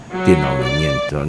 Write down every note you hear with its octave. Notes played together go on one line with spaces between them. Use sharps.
F#3
D5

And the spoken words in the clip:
电脑里面，对吧？